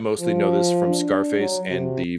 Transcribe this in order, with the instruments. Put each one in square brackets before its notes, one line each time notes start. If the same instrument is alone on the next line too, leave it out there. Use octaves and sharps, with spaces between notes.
[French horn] F3
[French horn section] D4
[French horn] F#3
[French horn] C3 [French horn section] F#4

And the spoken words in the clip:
mostly know this from Scarface and the